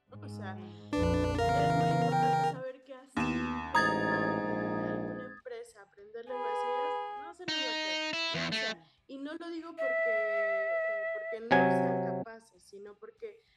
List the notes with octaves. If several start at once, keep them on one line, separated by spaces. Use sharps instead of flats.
G#2
A#1 F2 D4 B4
C#3 E3 B3 A#4 F5
G5
D#2 B3 E7
A1 G#2 A#5 D#6 G#6 A6
A#1
G#4 B4
D#4
E4
E2
A3
E5
C3 F#3 G#5